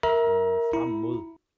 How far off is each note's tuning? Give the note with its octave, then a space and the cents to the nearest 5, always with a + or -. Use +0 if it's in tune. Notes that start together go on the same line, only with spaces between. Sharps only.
A#4 +0 E5 -15 A#5 +30
E4 +0 A#5 +10